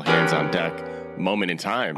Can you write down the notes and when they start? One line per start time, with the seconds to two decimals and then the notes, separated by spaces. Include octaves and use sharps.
0.06 E2 B3 C#4 G4 A#4 B4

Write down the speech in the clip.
hands on deck moment in time.